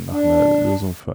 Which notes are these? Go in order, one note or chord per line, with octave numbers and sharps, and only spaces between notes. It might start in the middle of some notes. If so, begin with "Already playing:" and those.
D4